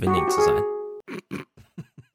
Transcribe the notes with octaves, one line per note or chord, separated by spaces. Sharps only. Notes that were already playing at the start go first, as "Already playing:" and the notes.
F#4
G4
F#4
G#4